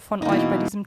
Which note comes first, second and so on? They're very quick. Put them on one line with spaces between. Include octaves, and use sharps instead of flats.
D#4 A#3 E3 B2